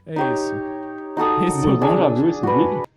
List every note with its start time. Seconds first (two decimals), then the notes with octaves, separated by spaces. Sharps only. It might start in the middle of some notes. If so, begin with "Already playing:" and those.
0.16 D#4 G4 C#5
1.17 D#4 F#4 A4 D#6
1.81 D4 G#4 E6
2.43 F#4 B4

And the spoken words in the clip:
É isso. Esse o é o Blusão já vídeo. viu esse vídeo?